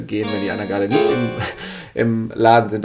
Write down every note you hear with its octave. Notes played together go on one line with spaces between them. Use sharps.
A#3 C#5
A2 A3 F4 G#4 G5
F#4 C5 D5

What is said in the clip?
gehen, wenn die anderen gerade nicht im, im Laden sind.